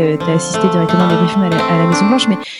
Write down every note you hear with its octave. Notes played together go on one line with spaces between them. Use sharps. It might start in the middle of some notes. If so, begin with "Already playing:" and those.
Already playing: D3 C4
F3
A3
A3
G3
A3
A3
C4
D4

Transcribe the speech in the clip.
as, assisté directement à des briefings à la, Maison Blanche, mais